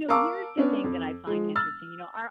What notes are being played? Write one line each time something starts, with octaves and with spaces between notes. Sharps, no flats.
A#4 F5 A5 C#6 D6 E6
B3 C#4 D4
F2
F3 G#3
E6 F6 A6